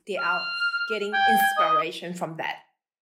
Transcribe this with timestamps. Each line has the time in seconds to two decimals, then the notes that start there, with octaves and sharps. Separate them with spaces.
0.18 F6
1.13 G5 G#6
1.58 D#5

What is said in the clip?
They are getting inspiration from that.